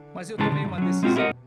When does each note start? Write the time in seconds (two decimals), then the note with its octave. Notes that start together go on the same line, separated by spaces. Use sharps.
0.38 G#2 C#3 E3 G#3 A4 A5
0.52 D3
0.65 C2 F#2
0.78 F#3 C#4
1.03 G#3 C4 F4 F#4
1.16 E4 G4 A#4 B4 D#5 F#5